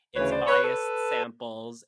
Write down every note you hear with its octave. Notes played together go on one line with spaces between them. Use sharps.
D2 C#3 E3 B4 C#5
C5 D5
B4 C#5
A4 B4